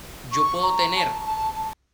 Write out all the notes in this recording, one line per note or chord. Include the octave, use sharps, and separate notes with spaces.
C#6
A#5
A5
A5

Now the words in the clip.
yo puedo tener